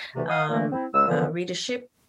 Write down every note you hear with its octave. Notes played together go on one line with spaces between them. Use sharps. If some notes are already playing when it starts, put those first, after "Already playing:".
D2 C3 E3 A3
D#5 F5 F#5 D#6
A#2 E3 A3 A#3
C4 E4
C#2 G#3 E6
A#2 D3 E3 F3 B3